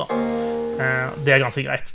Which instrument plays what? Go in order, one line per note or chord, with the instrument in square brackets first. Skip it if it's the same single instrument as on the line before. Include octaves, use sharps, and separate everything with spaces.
[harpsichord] D#2 A#3 C#4 C5 F5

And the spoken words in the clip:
da. Eh, det er ganske greit.